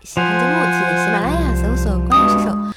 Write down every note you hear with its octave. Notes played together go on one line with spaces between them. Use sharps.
F3 C5 F#5 G#5
C2 C5
G2 B2 G#3 D#6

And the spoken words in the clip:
喜欢节目记得喜马拉雅搜索“怪兽手”，